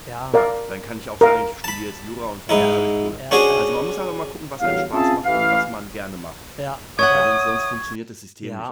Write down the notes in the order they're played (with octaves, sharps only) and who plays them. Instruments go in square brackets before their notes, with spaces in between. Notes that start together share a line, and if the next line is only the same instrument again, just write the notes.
[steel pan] A#4 D5 F5
A#4 F5
[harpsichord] A5 B5
G#2 D#4 E4
C#4 D4 F#4 G#4 C5 G#5
[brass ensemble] G1 E2 F#3 F5
C4 C#4 F4 G#4 E5 A5
A1 E3 F5
[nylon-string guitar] C#5 E5 F#5 [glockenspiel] C#6 G#6 [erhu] D#6